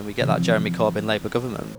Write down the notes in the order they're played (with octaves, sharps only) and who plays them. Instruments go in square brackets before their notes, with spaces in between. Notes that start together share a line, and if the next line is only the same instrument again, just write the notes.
[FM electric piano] C3 E3 F3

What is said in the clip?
and we get that Jeremy Corbyn Labour government.